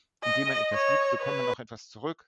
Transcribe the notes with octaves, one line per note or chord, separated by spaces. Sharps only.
D#5
C#5
B4